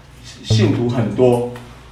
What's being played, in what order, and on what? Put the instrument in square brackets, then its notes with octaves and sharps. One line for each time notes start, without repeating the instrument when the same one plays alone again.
[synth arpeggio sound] A2